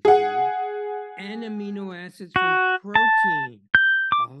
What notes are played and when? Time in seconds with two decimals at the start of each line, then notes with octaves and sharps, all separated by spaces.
0.05 G#4 F#5
2.36 F#4
2.95 A5
3.75 G6
4.12 D6